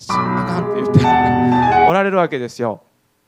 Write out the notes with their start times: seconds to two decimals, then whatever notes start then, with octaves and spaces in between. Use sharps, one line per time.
0.09 B1 B5 D6
0.25 B1
0.41 B1
0.57 G#3
0.73 G#3
0.88 B2
1.04 E1 F#5 A5
1.20 B2
1.36 B2
1.52 E2 A5
1.62 G#5
1.68 G#3 F#5